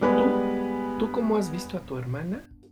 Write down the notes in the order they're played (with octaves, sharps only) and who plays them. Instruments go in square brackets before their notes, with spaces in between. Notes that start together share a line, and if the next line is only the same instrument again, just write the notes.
[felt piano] G3 G#3 B3 B4 G#5 B5